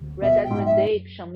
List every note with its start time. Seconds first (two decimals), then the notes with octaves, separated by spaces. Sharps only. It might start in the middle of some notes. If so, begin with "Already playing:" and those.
0.22 B2 E5
0.43 G5
0.50 G#2
0.65 E5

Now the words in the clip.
Red Dead Redemption.